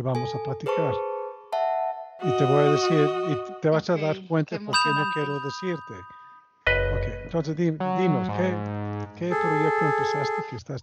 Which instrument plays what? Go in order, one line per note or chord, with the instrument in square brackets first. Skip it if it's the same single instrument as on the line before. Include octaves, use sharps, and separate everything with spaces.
[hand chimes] A4 G#5
G#4 B4 C5 A5 C#6
E5 F#5 A5
[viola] F#4 D#5
[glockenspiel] B5 D#6 G6 E7 F7
[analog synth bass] F#1 [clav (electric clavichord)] B4 D#5
[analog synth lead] F#3
G#2
[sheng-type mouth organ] G#4 A4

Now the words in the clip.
vamos a platicar. Y te voy a decir, y te vas a dar cuenta porque no quiero decirte. Ok, entonces dinos, ¿qué, ¿qué proyecto empezaste que estás